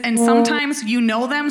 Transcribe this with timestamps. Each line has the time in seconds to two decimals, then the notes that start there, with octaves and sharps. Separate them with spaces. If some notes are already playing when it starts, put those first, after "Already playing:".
0.16 A#3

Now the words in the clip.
And sometimes you know them.